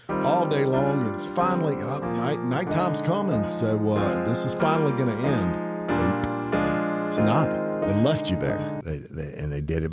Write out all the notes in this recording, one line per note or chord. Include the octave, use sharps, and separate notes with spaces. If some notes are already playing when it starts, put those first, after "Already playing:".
D#3 G3 C4 F4
G3 D4 F4
D3 G3 C4
A#2 F3 A#3
D3 G#3 D#4
F3 G#3 D#4
F3 G#3 C4 F4
G3 A#3 F4
F3 G#3 D#4
A#2 G3 D4 F4
F3 G#3 D4 F4
D#3 G#3 C4 F4
D3 G#3 D#4
D3 G#3 D#4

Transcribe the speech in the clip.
all day long. And it's finally up. Night nighttime's coming. So uh, this is finally going to end. Nope. Nope. It's not. They left you there. They, they, and they did it.